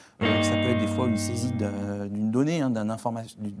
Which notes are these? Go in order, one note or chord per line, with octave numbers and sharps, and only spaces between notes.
G2 A#3 D#4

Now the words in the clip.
Euh, ça peut être des fois une saisie d'une donnée, hein, d'un